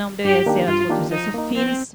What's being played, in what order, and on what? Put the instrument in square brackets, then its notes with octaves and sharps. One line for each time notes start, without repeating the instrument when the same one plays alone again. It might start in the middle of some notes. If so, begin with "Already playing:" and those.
[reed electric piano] G2 [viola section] G4
[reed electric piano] D#3 A#3 D4 G4
[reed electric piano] G2 [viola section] F4
[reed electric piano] D#3 A#3 D4 G4
[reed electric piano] F3 [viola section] D#4
[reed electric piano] A#3 D#4
[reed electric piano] F3 [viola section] C4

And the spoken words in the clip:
om det är sedan 2000, så finns